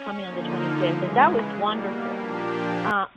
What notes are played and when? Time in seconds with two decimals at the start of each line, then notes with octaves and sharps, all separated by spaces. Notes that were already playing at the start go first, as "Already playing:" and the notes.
Already playing: C#4
0.23 D3 F3 A#3 D#4
0.88 C#3 E3 G#3
1.53 B2 G3 A#3
2.18 A#2 F3 A#3 D4 G4